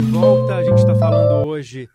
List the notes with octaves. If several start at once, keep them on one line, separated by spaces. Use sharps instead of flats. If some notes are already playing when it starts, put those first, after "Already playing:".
Already playing: B2 A3
C5
A2 G3
E5
D5